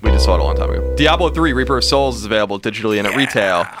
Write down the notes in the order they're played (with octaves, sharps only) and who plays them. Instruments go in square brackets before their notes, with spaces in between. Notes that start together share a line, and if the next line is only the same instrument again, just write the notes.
[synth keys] C2 B4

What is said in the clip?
We just saw it a long time ago. Diablo 3 Reaper of Souls is available digitally and at retail.